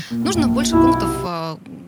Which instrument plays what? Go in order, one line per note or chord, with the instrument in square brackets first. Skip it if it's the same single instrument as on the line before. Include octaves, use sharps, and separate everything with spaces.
[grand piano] A#2
A2
A#1 A#2
[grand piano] B1 B2 [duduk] E4
[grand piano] C3